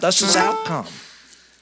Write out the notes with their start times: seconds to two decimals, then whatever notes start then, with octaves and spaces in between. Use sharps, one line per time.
0.23 G3
0.28 F3
0.34 E4
0.40 A4